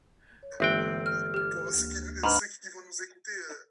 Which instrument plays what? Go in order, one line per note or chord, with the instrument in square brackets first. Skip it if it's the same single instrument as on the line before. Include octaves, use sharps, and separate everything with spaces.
[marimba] C#5
[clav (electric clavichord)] G1 C4 G5 [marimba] E3 G#3 A#3 [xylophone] E5 F#6
[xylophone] F6
G4 F6
[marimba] D2 A#3
[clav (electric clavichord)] G#2 [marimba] D4 B4 [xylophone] A#5 B5 F6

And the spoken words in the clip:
Pour ceux qui, ceux qui vont nous écouter,